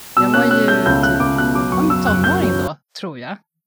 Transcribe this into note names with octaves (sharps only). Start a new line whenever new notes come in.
B2 E6
C#4 F#6
C#4 F#6
A3 G6
C#2 G6
A3 F#6
C#2 D6
B2 F#6
F#3 D6
F#2 C#6
F#2 E6
F#1 F#6
F#2 G6
F#3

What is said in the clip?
Jag var ju typ ja, men tonåring då, tror jag.